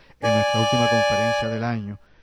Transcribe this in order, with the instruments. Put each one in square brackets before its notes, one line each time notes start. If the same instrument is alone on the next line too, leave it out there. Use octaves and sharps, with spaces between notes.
[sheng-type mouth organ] D5 G#5